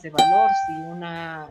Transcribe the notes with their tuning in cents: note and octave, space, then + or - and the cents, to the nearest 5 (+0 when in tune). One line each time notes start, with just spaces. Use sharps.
G5 -5